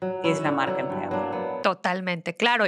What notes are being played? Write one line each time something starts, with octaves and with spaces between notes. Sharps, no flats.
F#3
C#4 E4
D3
F#3 B3 E4
G2
F#3 A#3 D4
B3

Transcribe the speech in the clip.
es la marca empleadora. Totalmente, claro.